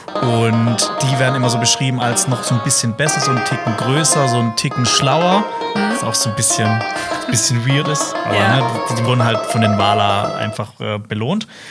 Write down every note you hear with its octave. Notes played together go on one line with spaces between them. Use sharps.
G3
G#3
A#3
G#3
G3
G#3
A#3
A#3
G#3
A#3
G3
G3
G#3
C#4
G4
G#4
G4
F4
E4
C4
C4
F4
G#4
G#4
F5
E5
C5
A#4
A#4
G4
C#4
C#4
F4
G4
G4
F4
E4
C#4
C#4
E4
F4
E4
C#4
F4
A#4
C#5
C5
C#5
E5
E5
F5
E5
F5
E5
E5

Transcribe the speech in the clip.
und die werden immer so beschrieben als noch so ein bisschen besser, so ein Ticken größer, so ein Ticken schlauer. Mhm. Was auch so ein bisschen, ein bisschen weird ist. Aber ja. ne, die, die, wurden halt von den Wala einfach äh, belohnt.